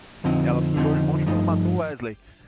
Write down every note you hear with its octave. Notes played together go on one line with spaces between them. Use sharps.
F2 D3 F3 C4 D#4
F2 D3 F3 C4 D#4
G2 F3 A3 D#4